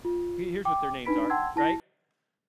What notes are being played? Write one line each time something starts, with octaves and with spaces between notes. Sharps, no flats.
F4
G5 D6
D4 D#4 B4 B5 B6 D7
F#5 G5 A5 C6 E6 G#6
E4 A5 A#6